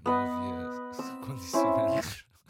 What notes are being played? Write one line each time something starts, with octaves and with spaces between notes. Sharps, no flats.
B3 B4 D#5
C4 E6
C4 C#4 E4 C5